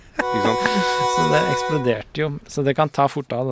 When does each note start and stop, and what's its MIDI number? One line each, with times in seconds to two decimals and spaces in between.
0.20 1.97 66
0.20 1.97 71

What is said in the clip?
Ikke sant? Så det eksploderte jo. Så det kan ta fort av.